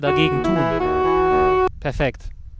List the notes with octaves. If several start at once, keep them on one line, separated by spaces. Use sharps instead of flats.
D#2 F#4
D#2
E4
E3
G#4
D#2 F#4
E3
D#2